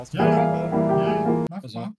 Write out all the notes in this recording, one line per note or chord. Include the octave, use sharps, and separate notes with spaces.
E3 G3 A#3 E4 G#4 G#5
F5
E5
E3 G3 A#3 E4
G4 G5
G#4 G#5
E3 A#3 F4